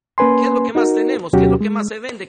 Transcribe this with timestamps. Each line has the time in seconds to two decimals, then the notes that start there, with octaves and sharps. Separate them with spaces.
0.18 A#3 C#4 B4 G#5 C6
0.75 D#4 F#4 A#4
1.33 D2 B2 F#3 C#4 F#4 G4
1.61 G#3